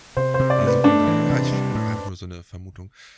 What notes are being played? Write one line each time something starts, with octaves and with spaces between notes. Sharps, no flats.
C3 C5
C5
C3
D5
A3
B4
A3 D4
E3
C3
G3
A2